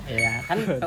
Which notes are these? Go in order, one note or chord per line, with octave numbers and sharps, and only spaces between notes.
C#7